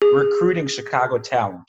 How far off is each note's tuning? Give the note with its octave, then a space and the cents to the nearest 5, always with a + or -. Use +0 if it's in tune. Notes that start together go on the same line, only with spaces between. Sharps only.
G#4 -15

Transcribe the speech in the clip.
recruiting Chicago talent.